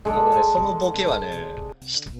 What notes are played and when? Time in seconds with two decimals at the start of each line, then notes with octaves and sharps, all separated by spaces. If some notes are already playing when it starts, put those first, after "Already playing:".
0.05 G#3 A4 D5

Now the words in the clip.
あ、あのね、そのボケはね、ひ